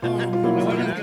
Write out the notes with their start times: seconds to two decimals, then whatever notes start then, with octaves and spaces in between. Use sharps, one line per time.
0.02 B2 F4
0.33 F4
0.43 F#3 A#3 E4